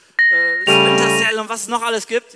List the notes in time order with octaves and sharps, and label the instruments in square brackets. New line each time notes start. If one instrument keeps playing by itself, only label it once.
[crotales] A#6
[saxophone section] C#3 G3 A3 [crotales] D#7 F7